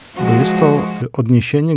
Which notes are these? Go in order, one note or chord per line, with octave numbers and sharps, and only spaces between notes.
F3 G#3 F#4